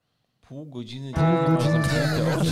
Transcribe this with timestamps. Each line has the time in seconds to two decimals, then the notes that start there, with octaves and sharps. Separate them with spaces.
1.14 E3
1.64 D5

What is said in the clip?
Pół godziny Pół dziennie masz godziny masz oczy.